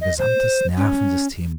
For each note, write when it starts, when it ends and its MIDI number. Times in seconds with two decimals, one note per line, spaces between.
0.01 0.14 75
0.19 0.66 72
0.77 1.27 61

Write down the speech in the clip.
gesamtes Nervensystem